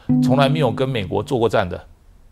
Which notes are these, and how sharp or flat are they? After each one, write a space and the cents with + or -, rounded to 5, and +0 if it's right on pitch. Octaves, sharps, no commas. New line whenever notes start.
D3 +0 B3 +30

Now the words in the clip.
从来没有跟美国做过战的。